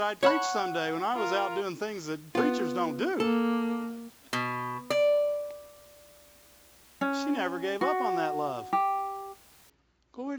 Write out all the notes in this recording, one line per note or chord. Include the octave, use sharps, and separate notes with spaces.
C#5 F#5 A5 B5 C#6
F4 A#4
B3 F4
A#3 A4
B2
D5
C#4
F#4
G4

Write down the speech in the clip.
I'd preach someday when I was out doing things that preachers don't do. She never gave up on that love. Glory